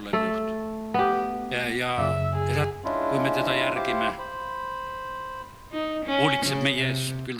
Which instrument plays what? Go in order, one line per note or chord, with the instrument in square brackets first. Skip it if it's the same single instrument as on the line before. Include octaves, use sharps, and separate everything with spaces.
[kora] A3 A4
B3 G4
[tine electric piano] F#2 C#3 [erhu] E5
[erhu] G#4
[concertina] G#3 C#4 D4 E4 F4
E4 F4 G4 C5 F5 D6
C5 B5
[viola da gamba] D#4
C#4
C#3
C3